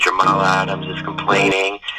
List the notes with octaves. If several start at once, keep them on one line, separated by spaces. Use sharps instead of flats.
F#2 D#3 F#3 B3 D#4
D3 G3 A#3 D4 G4